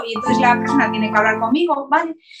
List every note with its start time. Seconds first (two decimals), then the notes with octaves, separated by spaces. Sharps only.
0.16 D6
0.26 A2 F3 A3 C4 A5 C6
0.65 E6
0.69 A#5 D6
1.13 C6 E6